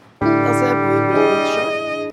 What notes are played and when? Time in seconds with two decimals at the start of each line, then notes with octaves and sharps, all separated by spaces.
0.22 A2 D3 G3 E4
1.14 D4 E4 G#4 D#5